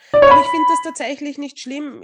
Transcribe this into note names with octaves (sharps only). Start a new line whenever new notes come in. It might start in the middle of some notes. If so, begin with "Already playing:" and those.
D5
C#5
B5